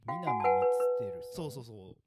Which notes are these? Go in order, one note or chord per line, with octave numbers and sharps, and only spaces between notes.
F#4 F5 G5
F#4 F#5 G#5
A5
B4 F#5 G#5
B4
B4